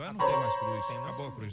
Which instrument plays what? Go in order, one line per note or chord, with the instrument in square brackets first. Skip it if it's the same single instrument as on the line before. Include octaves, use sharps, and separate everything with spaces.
[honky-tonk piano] C5 C#5 A#5 B5 C#6